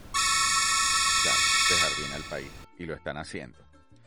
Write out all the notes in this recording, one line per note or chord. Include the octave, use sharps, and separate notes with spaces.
C#6 E6 A6 A#6 C#7 D#7